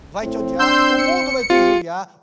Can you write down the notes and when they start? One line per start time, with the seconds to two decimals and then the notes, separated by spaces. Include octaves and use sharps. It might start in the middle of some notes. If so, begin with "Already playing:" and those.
0.24 A2 C4
0.59 D4 C6 E6 G6
0.98 C#7
1.50 C4 F4 G4